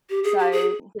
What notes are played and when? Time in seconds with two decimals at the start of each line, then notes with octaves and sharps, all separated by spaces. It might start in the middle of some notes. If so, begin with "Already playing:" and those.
0.10 G4
0.24 G#4
0.39 G4
0.52 G#4